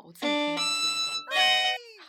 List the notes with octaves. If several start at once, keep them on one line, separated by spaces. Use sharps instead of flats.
D4
E6
D#5 F#5